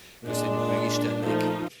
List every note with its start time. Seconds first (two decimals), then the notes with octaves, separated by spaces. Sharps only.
0.25 A#2 G#3 D4
1.22 F3 A3 D#4